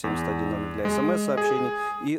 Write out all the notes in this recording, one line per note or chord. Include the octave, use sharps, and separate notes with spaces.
E2
G#3
G#4